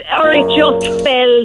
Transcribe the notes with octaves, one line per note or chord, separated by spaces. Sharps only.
A#2
F#2
C#3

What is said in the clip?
or it just fell